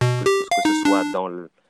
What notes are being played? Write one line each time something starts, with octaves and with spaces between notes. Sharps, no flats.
B2
G4
F5
D#4
D4